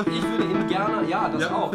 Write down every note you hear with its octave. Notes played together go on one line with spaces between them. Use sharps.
E3
A3 E4
E3
A3 E4
E3
A3 E4
E3
A3 E4
A2
G3 E4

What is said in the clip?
ich würde ihn gerne, ja, das Ja. auch.